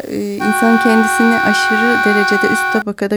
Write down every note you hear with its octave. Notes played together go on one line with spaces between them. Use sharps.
F#4 G5